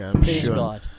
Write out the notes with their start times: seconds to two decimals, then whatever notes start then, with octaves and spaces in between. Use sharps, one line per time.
0.14 F#2 D3 E3 F#3
0.44 G#3
0.52 F3 G3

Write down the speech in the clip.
I'm sure. Praise sure. God.